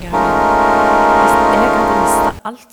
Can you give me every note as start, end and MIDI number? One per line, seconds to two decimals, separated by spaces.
0.13 2.28 56
0.13 2.28 57
0.13 2.28 61
0.13 2.28 63
0.13 2.28 65
0.13 2.28 70